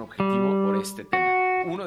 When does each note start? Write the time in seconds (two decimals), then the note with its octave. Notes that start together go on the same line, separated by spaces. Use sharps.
0.20 G3
1.13 F#4